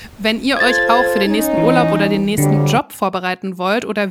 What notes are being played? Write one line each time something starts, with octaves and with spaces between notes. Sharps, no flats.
F4 A4 C5 G#6 A6
C#4 D#4
E3
F2 D3 F#3 G3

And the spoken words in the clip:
Wenn ihr euch auch für den nächsten Urlaub oder den nächsten Job vorbereiten wollt oder